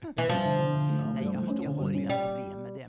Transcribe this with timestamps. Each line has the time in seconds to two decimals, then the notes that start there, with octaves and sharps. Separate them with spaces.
0.18 E3
0.29 G2 F3
0.45 D3
0.59 D3
0.75 D3
0.89 A3
1.04 A3
1.20 G2
1.34 A3
1.49 C#4
1.65 D3
1.80 G2
1.95 C#4
2.10 G3